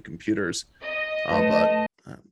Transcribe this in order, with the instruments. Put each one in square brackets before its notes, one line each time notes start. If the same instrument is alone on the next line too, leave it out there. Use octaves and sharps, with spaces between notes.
[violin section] D#5
[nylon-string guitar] A3 B4 [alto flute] A5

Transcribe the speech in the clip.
computers, uh, but uh,